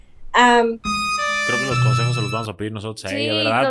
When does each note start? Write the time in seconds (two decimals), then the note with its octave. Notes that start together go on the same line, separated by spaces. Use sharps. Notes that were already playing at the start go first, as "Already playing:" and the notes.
0.85 G#3 D#6
1.19 D5
1.71 B2 D#3 E6